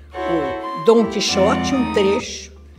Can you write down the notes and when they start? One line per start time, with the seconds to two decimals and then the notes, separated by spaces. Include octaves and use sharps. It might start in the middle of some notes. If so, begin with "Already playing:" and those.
0.13 E4 F#4 A4 C5 C#5 F#5
0.62 C6
0.96 E4 G4
1.28 F2 G#3 C4 F4 D5 F#5
1.73 E2 A3 D#4 D#6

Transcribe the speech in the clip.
o Dom Quixote, um trecho,